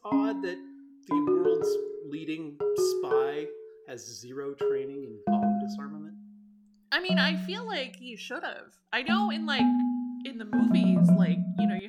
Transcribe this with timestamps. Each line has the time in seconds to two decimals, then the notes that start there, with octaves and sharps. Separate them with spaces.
0.12 C#4
1.11 D4
1.27 F#4
1.45 A4
1.61 G#4
2.60 G#4
2.78 F#4
3.11 A4
4.61 G#4
5.27 G#3
5.43 G#3
7.09 F#3
9.08 A3
9.59 B3
10.53 B3
10.59 A3
10.71 F#3
10.84 F#3
10.96 F3
11.09 F#3
11.59 G#3